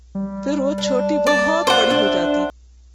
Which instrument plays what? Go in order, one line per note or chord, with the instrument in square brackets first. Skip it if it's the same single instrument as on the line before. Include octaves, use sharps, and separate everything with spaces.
[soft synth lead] G3
[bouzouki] D4
[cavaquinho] D5 [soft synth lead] A5
[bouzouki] D4 F4 [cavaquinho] C5 F#5
[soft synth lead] D4 [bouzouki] D5 E5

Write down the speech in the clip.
پھر وہ چھوٹی بہت بڑی ہو جاتی ہیں